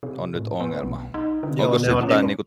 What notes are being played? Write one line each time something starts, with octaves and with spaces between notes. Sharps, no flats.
C3
A2
B3
B1
D#4
D3
D3
E2
C#4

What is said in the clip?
on nyt ongelma. Joo, Onko sitten jotain niin kuin...